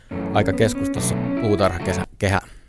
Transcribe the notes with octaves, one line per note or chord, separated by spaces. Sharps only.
F#2 E3 A3 C#4
B3
C#4
B2 F#3 A3 D4
B3
C#4
E4
F#4
D3 F#3 A3 F#4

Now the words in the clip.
aika keskustassa puutarhakehä,